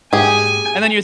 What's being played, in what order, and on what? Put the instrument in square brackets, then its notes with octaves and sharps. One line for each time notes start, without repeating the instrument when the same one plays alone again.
[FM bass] G#2 [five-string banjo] G4 G#4 [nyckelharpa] G#5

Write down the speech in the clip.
And then you're